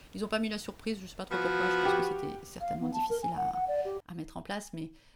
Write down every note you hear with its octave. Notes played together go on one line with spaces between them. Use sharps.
F3 B3 F#4
G4
F5
B3
A5
A#4
G#5
F#5
F#5
D5
G4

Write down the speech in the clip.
Ils n'ont pas mis la surprise, je ne sais pas trop pourquoi, je pense que c'était certainement difficile à, mettre en place, mais...